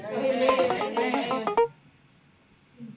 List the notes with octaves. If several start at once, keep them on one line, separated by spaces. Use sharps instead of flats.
C5
F4
F#4
G#4
A#4
C#4
C4
G#4
A#4